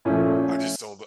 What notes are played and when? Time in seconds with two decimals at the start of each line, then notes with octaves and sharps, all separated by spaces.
0.05 A#2 F3 A3 C#4